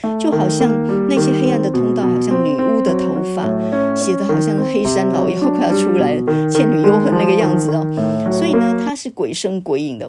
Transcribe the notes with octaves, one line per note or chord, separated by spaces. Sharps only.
A3
D#3
A#3
G3
D#3
C4
B2
B2
C4
C4
F#3
F#3
A2
C#4
C#4
D#3
C4
C3
F#3
D4
G3
B2
D#3
D#3
G#3
F3
D#3
D#3
A2
F#3
A#3